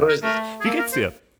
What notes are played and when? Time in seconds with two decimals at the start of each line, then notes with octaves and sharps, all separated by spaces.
0.09 A#4
0.22 A3 A#4
0.61 G#4
0.65 A#3 A4
0.79 A#4
0.93 C5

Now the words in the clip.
So ist es. Wie geht's dir?